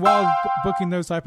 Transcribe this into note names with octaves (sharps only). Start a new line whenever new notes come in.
F5 G5 C6 E6